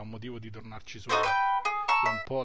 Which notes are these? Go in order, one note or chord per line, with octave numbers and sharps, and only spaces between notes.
D#4 F#4 A4 C5
B4 G5 G6
G#4
A5 A#5 C#6 E6
E5